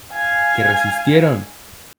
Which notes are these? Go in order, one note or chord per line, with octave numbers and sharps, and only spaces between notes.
F5 G#5